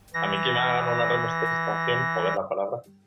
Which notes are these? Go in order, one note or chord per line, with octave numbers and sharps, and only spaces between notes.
E3 A#6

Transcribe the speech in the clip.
A mí que me hagan una remasterización, joder la palabra,